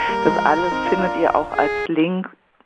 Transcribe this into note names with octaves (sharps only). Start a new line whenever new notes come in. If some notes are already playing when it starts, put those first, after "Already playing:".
Already playing: A#4
G3 A#3
F3 G#3
G3
F3
C4 D#4
D4 F4
D4 F4
G#4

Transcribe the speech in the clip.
Das alles findet ihr auch als Links